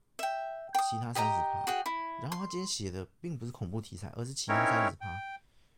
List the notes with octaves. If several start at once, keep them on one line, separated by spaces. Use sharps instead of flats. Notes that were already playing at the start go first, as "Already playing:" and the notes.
E5 G5
G5 D#6
G4 D#5 G5 A#5
F#4 G#4 G5
E4
C6
C4 C#4 D#4 E4 A#4 C#5
G5